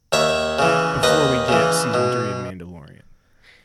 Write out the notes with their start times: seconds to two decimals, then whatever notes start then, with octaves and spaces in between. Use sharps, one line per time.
0.13 D#2 C#5 E5
0.59 C#3 E3
1.03 D#2 B4 D#5
1.48 C#3 E3
1.94 B2